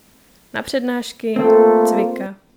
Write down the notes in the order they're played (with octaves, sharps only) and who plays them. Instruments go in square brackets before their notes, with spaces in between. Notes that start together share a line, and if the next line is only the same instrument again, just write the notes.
[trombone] A3 [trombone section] A#3 F4 [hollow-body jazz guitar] C4 [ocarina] A4